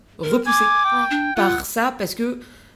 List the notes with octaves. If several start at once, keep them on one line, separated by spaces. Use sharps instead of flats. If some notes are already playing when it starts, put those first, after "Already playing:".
A#4
G#5 D6
G5
D4
F4 F#5